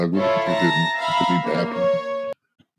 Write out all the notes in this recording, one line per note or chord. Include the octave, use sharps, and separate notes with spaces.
E4 F4 A4 C#5
A5 A#5 A#6
E5 F5 A#5 B5
A#3
C#5